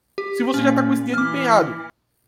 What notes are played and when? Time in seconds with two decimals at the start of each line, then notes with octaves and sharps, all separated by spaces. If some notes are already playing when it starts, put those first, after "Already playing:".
0.18 G4
0.54 A#2 C#4
1.14 E3 D6 F6